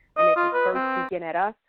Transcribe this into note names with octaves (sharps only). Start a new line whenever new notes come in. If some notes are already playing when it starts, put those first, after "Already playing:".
D#5
F4
B4
C4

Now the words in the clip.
and if it first begin at us,